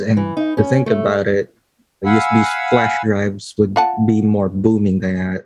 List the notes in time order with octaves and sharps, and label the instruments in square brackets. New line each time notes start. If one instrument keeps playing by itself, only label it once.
[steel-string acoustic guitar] E3
D#4
C#4
A3
[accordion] F5 F#5 G#5 B5 E6
[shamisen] F4 F#5 A5